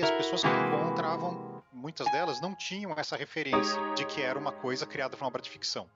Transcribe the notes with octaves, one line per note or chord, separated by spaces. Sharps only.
E4 F#4 A#4
C3 E3 G#3 A#3 F#4 B4
G#5
G#3 D#4 G4 C#5 A#5 D#6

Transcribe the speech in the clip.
as pessoas que encontravam muitas delas não tinham essa referência de que era uma coisa criada para uma obra de ficção.